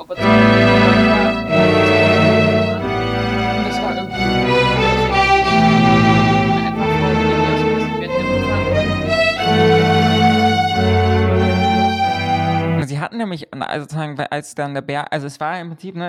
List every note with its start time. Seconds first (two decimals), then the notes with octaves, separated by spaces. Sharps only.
0.17 A1 A2 G3 B3 E5
1.49 G2 D#3 F#3 A3 E5
2.81 A1 A2 G3 B3 F#5
4.13 C2 B2 G3 B3 F#5
4.46 B4
4.79 A4
5.12 G4
5.45 B1 A2 E3 G4
6.76 E2 D#3 A3 A4
8.08 G1 F#2 D#3 C5
8.74 D#5
9.07 E5
9.40 G2 E3 A3 F#5
10.71 F#2 F#3 A3
11.37 G5
12.03 G2 E3 B3